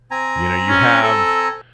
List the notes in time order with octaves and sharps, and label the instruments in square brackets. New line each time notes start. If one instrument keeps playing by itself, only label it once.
[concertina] C4 G#5 A#5
[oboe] C#4
A4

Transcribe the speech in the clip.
You know, you have,